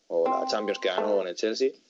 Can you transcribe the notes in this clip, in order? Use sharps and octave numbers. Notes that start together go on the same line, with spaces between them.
C4
A3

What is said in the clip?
o la Champions que ganó en el Chelsea,